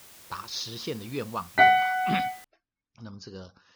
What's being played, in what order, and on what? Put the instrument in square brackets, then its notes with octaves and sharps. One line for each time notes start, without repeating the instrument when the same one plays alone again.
[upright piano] F#5 B6